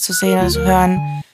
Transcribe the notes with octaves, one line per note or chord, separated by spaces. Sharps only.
F#6
A#4
D2 D3 A3 F4
A#4
G#5
D3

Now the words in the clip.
zu sehen oder zu hören,